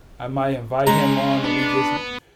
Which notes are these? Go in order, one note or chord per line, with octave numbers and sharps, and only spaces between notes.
G#3 C#4 C5 A#5
B3 D4